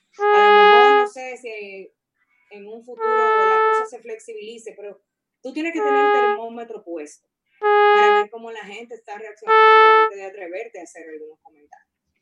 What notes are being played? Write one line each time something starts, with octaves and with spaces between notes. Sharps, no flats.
G#4
A4
G#4
G#4
A4